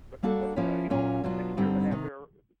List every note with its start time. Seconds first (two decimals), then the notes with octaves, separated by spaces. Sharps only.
0.23 G3 A#3 D4 F#4 A4
0.56 F3 A#3 C#4 E4
0.90 A#2 F#3 A#3 C#4 F4
1.24 B2 F#3 B3 D4 F4
1.57 G2 D3 G3 C4 D#4
1.91 C3 D#3